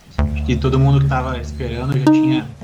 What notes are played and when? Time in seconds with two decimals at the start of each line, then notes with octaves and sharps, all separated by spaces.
0.18 D2
2.07 D#4